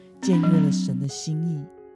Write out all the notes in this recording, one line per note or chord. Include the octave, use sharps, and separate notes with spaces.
C4
D4
F#3
C4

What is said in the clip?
僭越了神的心意，